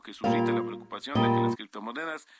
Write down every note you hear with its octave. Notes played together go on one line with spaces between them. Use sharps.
A#2 G3 A#3 F5
A#2 G3 A#3 D#5